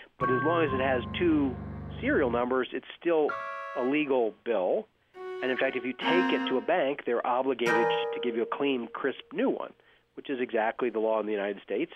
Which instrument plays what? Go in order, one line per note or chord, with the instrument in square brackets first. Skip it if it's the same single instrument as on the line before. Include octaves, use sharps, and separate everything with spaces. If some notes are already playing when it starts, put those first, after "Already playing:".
[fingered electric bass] B2 D#3 [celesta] C#6 G6
[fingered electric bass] D1 G2 A3 [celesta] C6
[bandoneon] C#5 E5 [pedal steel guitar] D6 F6
[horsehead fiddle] F#4
A#3 C4
[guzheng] A#4 B4 D5 D#5 G5 G#5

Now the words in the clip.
But as long as it has two serial numbers, it's still a legal bill. And in fact, if you take it to a bank, they're obligated to give you a clean, crisp new one, which is exactly the law in the United States.